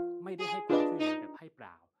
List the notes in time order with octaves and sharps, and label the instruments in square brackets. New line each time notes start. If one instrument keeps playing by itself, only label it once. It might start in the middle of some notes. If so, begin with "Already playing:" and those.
Already playing: [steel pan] F4
[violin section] G#4
[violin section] D4 [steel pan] F4 G#4 B4 D#5
[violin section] D#4